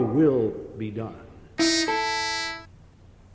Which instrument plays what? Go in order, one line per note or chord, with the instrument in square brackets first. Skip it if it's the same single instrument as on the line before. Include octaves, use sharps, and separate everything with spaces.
[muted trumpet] D#4 [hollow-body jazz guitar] E4
[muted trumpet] E4 [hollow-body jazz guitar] A4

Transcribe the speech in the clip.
will be done.